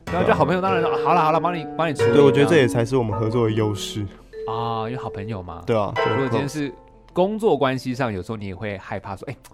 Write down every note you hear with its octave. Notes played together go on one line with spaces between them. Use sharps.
F2
D3 A#4
C#3 A#4
A#2 A#3 C#5 A5 D#6
C6
F#3 A3
A4
A4 A#4 C5 E5 G5 B5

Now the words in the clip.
对啊，就好朋友当然说，好了好了，帮你帮你处理。对，我觉得这也才是我们合作的优势啊，因为好朋友嘛。对啊，如果今天是工作关系上，有时候你也会害怕说，哎、欸，